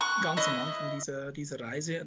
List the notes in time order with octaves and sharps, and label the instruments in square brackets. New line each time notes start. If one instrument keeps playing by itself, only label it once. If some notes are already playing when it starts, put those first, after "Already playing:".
[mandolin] C#6 F#6
E4 D#5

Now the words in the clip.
ganz am Anfang dieser, dieser Reise.